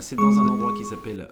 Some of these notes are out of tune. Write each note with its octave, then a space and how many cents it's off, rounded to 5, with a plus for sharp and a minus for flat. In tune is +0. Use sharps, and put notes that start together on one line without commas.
G#3 +0 C#6 +5